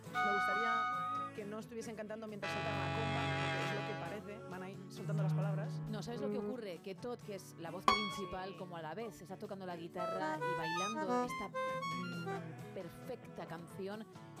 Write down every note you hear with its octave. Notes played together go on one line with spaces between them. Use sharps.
F#5 D#6
F#2 C#3 E3
D#3
G#3
C#6
E5
D#4
B4
A5
D#6
D#4
B3
C6
C5
C#6
F6
G4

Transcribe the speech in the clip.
Me gustaría que no estuviesen cantando mientras saltan a la comba, porque es lo que parece, van ahí soltando las palabras. No, ¿sabes lo que ocurre? Que Todd, que es la voz principal, como a la vez está tocando la guitarra y bailando esta mm, perfecta canción,